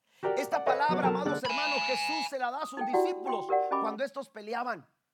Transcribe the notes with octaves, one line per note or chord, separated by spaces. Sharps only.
F#4 G4 A#4 D5 G5
D5 F#5
A4 B4 C#5 D#5 F5
F#3 B3 F#4 C#5
F#3 A4 A#4 A5
D3 G#3 A#3 A4 D5 F#6
G#5 B5
D#6
D#4 A4 G5
E4 F#4 G4 D5 F#5
G5 C6
G4 A#4 D5 F#5
C#4 G4 D#5 G#5 B5 D6